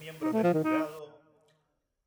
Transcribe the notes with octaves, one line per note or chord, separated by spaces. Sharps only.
D#4
A3
F3
D#3
D#4